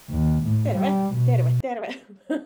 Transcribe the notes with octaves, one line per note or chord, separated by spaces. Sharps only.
D#2
A2
G3
B2